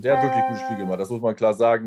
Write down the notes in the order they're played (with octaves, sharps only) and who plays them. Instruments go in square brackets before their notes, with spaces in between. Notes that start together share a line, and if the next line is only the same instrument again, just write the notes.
[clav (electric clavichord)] C4 [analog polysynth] G5